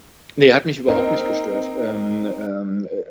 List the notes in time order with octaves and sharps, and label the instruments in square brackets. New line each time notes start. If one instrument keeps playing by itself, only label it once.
[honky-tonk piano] C4 D#4 [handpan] A#4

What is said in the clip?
Nee, hat mich überhaupt nicht gestört. Ähm, ähm,